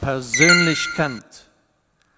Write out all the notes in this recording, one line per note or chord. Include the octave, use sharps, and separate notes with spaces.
B6
C7
F6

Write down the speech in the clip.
persönlich kennt,